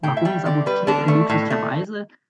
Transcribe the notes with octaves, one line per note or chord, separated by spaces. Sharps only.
A2 G5
E5
G3 G5
D3 D5
G3 B4
D3 D4
A3
A2
A3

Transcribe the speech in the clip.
Warum sabotiert er möglicherweise?